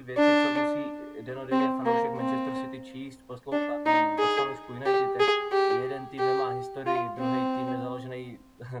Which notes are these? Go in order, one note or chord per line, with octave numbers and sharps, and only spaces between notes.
D4
C4
A#3
C4
D4
D#4
G#4
G4
G#4
G4
G4
F4
C4